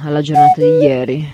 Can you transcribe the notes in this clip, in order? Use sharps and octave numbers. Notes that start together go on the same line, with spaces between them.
F#5
B4
D5